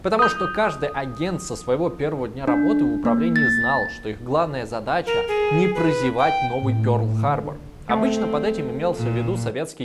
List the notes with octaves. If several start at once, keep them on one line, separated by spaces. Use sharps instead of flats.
D#6 G6
D4
A#3
A6
A#4
G#4
B4
G5
A2
D3
A3 C4
A#2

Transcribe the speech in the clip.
Потому что каждый агент со своего первого дня работы в управлении знал, что их главная задача не прозевать новый Перл-Харбор. Обычно под этим имелся в виду советский